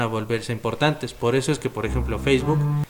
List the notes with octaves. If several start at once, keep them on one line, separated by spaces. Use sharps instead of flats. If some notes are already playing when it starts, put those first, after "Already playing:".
C2
D3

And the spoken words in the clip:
a volverse importantes. Por eso es que, por ejemplo, Facebook